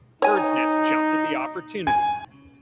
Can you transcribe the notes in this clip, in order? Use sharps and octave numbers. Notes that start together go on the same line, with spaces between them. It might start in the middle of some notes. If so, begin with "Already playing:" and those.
D#4 C#5 G#5
G#5